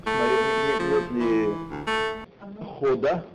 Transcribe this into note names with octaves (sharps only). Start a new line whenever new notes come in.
A3
F3
E3
D2
A3